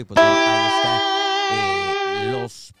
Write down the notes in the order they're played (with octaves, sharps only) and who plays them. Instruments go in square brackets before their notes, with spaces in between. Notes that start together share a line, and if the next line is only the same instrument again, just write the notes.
[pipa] E4 [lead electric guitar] G4